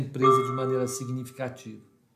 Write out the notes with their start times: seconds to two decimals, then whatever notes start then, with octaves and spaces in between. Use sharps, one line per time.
0.22 G4 D6 E6